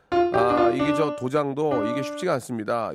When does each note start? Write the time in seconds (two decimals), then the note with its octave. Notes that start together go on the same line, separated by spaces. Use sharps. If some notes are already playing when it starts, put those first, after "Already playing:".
0.12 F4
0.34 G4
0.50 D4
0.57 F4
0.79 D4
1.71 D4